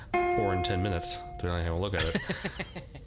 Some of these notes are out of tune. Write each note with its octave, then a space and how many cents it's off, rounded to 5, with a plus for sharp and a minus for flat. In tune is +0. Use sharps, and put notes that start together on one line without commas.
F4 +25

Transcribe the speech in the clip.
or in 10 minutes, depending on how you look at it.